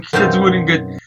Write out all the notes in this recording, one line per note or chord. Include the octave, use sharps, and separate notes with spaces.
F#2 B2 C4 D#4 C5 F5